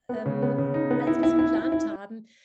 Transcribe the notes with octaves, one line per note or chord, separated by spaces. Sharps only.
B3
C#3
B3
C#3
D#4
B3
E4
E4
E4
E4
E4